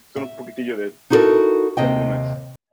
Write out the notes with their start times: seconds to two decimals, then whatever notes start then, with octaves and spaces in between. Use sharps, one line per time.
0.17 E5
1.10 D#4 E4 F#4 G4 A4 A#4
1.77 D#2 C3 D#5 G5